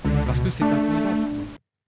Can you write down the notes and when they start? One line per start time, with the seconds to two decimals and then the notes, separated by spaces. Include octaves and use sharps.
0.05 C#2 D3
0.26 B2
0.62 A3 D4